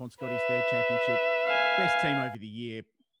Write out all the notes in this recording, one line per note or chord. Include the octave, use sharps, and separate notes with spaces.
B4 E5
F5 G#5